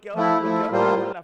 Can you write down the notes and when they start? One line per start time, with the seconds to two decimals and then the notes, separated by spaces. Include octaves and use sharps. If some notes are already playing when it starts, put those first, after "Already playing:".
0.15 F3 A3 E4
0.43 F3 A3 E4
0.71 A2 G3 A#3 F4 C5